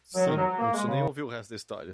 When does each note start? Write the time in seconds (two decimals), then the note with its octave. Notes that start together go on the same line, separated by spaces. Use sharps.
0.15 F#3
0.26 D#3
0.36 F#3
0.47 F#3
0.59 A#3
0.74 G#3
0.88 C#3